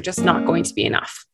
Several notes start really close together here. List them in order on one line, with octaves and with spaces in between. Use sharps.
A#3 C#4 G#3